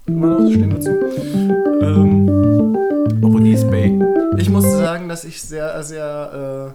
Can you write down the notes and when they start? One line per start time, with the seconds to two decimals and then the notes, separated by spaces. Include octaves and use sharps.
0.08 E3
0.23 E4
0.39 A3
0.55 G2
0.71 D3
0.86 G4
1.02 C4
1.17 D3
1.34 G3
1.50 G4
1.66 D4
1.81 G2
1.96 G3
2.12 G2
2.28 D4
2.44 A2
2.59 A3
2.74 G4
2.91 D4
3.06 A2
3.23 A3
3.38 A2
3.54 C4
3.69 G2
3.84 G3
4.01 G4
4.16 E4
4.32 G2
4.48 G3
4.64 C5